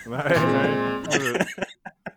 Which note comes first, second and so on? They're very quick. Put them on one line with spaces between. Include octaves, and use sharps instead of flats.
A#2 C4 G#3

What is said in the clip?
Nej, nej. Nu